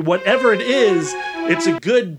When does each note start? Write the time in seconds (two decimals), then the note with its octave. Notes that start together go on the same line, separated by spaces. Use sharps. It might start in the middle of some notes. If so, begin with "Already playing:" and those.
0.11 C5
0.68 F#4
1.02 G#5
1.32 E4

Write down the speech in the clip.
Whatever it is, it's a good